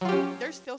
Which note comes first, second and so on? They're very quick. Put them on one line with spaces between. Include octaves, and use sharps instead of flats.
F#3 F4 G4 C#4